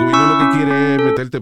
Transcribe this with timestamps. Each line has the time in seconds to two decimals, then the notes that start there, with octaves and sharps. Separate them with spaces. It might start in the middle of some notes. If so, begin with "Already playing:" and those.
Already playing: E4
0.13 C#4 C#6 E6
0.41 C#4
0.70 C#4
0.99 A4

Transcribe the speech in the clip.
gobierno lo que quiere es meterte